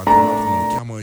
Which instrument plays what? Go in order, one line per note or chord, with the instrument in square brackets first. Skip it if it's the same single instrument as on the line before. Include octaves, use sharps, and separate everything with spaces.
[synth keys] A#2 A3 D4 A4 D5 [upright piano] A#5